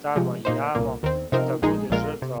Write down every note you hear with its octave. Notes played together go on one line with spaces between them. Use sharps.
C3 F3 G#3
A#2 A#3 D#4 C5
C2 A#2 A#3
D#2 D#3 C4
C3 F3 C4 D#4 A#4
A#1 A#2 G#3 D#4 G#4
A#1 A#2 G#3 F4 A#4
C3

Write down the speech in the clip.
tamo i jamo, da bude žrtva